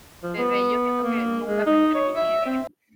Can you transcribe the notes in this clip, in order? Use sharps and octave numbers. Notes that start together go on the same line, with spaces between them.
F3
B3
A#3
G#3
D#4
C#5
E5
C4